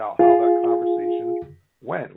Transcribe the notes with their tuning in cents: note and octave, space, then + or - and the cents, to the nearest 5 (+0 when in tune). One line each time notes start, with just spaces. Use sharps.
F4 +0 G#4 +0